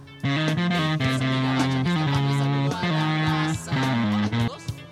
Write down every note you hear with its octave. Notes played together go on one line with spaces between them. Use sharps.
C#3
D#3
F3
F3
D#3
C3
C3
F3
D#3
C#3
F3
D#3
C#3
C3
A#2
G#2
A#2